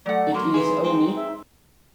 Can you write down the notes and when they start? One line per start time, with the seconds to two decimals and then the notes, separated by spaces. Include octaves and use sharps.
0.06 F#3 A3 D5 F#5
0.34 F2 F#3 A#3 C6
0.54 E3 D#4 E4 G#4
0.84 G#3 C4
1.16 E5